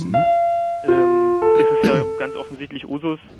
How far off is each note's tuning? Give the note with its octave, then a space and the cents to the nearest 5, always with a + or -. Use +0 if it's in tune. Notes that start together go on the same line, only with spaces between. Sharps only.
F5 -35
F4 +15
A4 +10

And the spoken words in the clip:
hm? ähm, ist es ja ganz offensichtlich Usus,